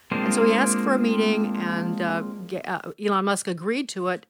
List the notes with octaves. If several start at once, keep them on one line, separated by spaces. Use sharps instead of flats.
G#3 A#3 C4 D4 F4